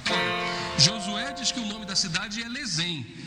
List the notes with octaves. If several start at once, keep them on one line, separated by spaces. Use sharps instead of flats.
F3 A3 A#3